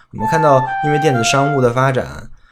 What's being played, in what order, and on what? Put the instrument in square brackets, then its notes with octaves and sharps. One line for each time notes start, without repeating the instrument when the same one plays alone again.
[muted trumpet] A5
G5
F5